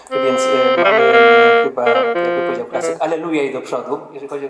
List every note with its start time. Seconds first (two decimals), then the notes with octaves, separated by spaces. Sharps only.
0.12 C4
0.77 F3
0.85 G3
0.91 A3
0.98 A#3
1.13 A#3
1.86 A#3
1.94 C4
2.03 A#3
2.15 F3
2.73 F3
2.82 E3